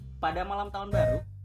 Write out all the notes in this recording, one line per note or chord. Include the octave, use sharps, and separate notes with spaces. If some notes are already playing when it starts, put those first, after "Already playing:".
A#1 D#5